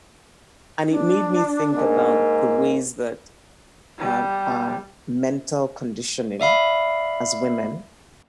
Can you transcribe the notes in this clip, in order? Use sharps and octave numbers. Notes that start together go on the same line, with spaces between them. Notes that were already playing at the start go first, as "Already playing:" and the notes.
D4
G#2 A#3
G3
D5 E5 F5 B5